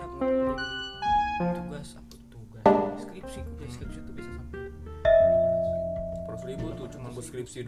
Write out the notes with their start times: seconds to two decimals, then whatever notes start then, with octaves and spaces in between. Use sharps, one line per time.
0.21 C4
0.58 F#6
1.02 G#5
1.40 F3
2.66 G3 G#3 A#3 D4 G4
5.05 D#5 E5